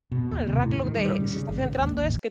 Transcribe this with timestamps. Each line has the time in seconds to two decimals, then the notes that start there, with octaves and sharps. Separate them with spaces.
0.12 B2
0.31 D#2
0.47 C3
0.62 A2
0.82 D#3
0.96 G3
1.20 C#3
1.49 G#1
1.78 D#2
2.01 A1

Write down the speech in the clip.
El rack lo que te- Pero- se está centrando es que